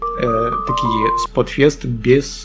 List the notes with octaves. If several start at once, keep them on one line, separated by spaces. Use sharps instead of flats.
A#4 D6
D5
D#6
F#4
A4 D6
D5 C6
F4 B5
A#4 C6